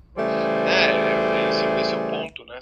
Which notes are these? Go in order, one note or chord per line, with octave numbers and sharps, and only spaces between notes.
C#3 E3 G3 A3 G#4 C5